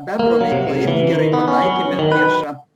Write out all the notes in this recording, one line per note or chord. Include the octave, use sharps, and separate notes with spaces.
A#3
F#3
C3
C#3
E3
D#3
B3
C#4
F#3
D#3
B4